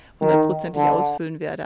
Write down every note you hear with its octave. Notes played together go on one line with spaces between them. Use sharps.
D#3
D3